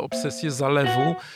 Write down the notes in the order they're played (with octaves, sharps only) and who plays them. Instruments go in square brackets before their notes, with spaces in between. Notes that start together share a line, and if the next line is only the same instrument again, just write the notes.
[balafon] A#3 C5 E5
[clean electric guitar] F#4 F#5 [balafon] B4